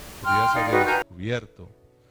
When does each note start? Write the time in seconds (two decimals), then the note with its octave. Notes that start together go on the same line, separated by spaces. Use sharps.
0.24 G5 C6 F6
0.55 D#4 D5 F5
0.71 D#4 F#4 B4 G5
0.86 A#4 G#5 A#5 G6